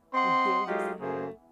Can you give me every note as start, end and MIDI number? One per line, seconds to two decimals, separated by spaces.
0.14 0.63 60
0.14 0.63 75
0.14 0.63 78
0.14 0.63 84
0.68 0.93 54
0.68 0.93 56
0.68 0.93 57
0.68 0.93 63
0.68 0.93 65
0.68 0.93 67
1.01 1.27 42
1.01 1.27 49
1.01 1.27 57
1.01 1.27 58
1.01 1.27 68
1.01 1.27 72